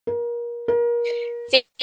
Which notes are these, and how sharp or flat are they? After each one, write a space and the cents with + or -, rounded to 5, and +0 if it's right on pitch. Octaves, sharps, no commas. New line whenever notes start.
A#4 +30
A#4 +30